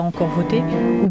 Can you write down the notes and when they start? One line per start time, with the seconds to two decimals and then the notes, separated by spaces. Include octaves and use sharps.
0.14 D3 D#3 G3 B3
0.43 E3
0.71 F3 G3 A#3 C#4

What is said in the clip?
encore voté, ou